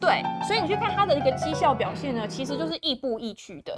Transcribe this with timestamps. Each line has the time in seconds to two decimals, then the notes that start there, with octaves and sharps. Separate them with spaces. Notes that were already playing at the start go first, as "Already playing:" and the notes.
Already playing: F3 A#3 C#4 F4 G#4
0.09 G5 A5
0.24 G5 A5
0.41 G5 A5
0.56 F2 C#3 G3 F#5 G#5
0.72 F#5 G#5
0.88 F#5 G#5
1.20 F5 G5
1.31 E5 F#5
1.42 E5 F#5
1.52 B4 C#5
1.84 E3 G3 A#3 D#4 F#4
2.48 A4 B4